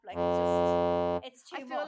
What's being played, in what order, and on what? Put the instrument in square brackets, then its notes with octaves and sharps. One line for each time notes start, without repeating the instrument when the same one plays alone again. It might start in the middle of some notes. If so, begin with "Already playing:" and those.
[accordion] F2